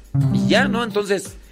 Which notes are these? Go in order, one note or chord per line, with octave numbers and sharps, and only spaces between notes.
C#3
C3
G3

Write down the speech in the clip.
y ya, ¿no? Entonces,